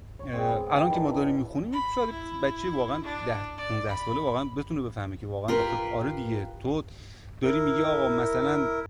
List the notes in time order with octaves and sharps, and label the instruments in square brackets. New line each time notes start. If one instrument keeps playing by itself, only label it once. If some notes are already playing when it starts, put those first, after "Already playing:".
[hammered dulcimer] C#5 C#6
G#3 C4
B3 G#4
E4 G4 B4
D#3 E3 D4
E5
[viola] B5
E4
D4
D5
B5
[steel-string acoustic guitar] F4 G4 A#4 B4
[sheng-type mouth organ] E4 A#4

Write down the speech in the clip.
الان که ما داریم می‌خونیم شاید بچه واقعا ده 15 ساله واقعا بتونه بفهمه که واقعا واقعا آره دیگه تو داری میگی آقا مثلا